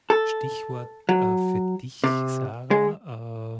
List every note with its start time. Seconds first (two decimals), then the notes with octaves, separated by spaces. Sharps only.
0.10 A4
1.09 F#3
2.04 C3
2.71 G#3